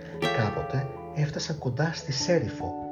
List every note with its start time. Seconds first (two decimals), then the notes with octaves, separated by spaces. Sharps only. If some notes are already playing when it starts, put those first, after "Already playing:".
0.22 F4 G4 A4 C#5 E5 F5 G5